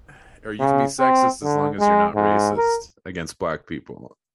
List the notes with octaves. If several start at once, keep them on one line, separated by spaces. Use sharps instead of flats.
C#3
C4
D3
G#3
G#2
A#4